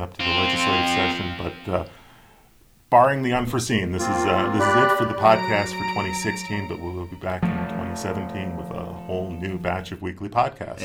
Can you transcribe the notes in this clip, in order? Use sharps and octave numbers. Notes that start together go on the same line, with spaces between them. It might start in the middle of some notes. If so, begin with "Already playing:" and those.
C4 F4
A#3 C4 F4
G4 D5 B5 F#6
F#3 A#5 D7
F3 A3